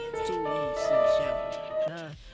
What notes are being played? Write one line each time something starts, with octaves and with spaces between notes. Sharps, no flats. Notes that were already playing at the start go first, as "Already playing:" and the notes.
Already playing: A#4
A4
D5
E5
D#5
D5
D#5
E5
D#5